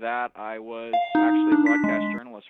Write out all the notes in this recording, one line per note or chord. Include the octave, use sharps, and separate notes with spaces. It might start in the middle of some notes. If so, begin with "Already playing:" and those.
F5
D#4
D4
B6
G#3